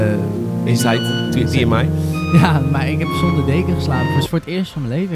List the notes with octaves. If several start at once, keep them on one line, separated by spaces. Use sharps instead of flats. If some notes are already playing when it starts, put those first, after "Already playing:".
Already playing: G#2 F3
A#2 F3
F#6
F2 D#3
F2 D#3 D#6
F2 C#3 F3 C#6
F#2 D#3 A#5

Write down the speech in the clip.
niet Inside TMI. Ja, maar ik heb zonder deken geslapen. Het was voor het eerst van mijn leven.